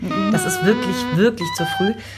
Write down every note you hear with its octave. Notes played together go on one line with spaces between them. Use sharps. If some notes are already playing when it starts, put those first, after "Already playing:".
D#4
F#4
B3
B5
G5